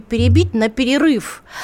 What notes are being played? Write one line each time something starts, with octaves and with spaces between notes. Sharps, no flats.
F#2